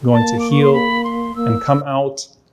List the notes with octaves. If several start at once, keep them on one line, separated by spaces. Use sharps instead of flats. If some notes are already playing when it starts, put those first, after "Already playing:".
A#3 A5
D6
C#6
C6
B5
C6
A#3 E6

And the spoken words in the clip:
going to heal and come out.